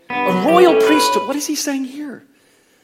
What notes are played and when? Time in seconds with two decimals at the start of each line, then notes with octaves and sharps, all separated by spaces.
0.10 G2 B3
0.29 F#2 F#3
0.48 G2 G4
0.67 A2 C#4
0.87 G2 B4
0.97 A2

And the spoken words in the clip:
A royal priesthood. What is He saying here?